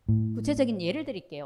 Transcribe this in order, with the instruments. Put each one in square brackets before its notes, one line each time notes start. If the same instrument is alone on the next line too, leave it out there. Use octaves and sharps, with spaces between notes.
[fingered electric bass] A2